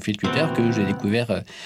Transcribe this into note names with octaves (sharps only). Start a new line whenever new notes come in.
D2 A#2 E3 B3 C4 F#4 F#5 G5